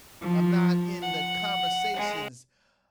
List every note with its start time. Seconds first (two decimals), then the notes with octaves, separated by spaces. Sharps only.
0.21 F3
1.03 F#5
1.96 G#3